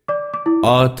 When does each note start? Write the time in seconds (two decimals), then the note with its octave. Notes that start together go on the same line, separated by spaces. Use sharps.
0.08 D5 D6
0.34 D6
0.46 E4